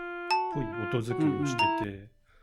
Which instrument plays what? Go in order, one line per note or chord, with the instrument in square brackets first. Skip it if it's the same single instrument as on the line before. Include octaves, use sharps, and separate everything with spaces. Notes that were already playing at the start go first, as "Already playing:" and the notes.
Already playing: [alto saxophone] F4
[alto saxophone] F#4 [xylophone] A5
[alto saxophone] E4
F4
F#4
F#4
F4
[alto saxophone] E4 [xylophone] A#5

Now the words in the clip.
ぽい音作りをしてて、